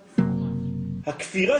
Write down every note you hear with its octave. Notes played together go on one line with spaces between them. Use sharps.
F#1 C3 F#3 A#3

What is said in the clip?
ושמחה. הכפירה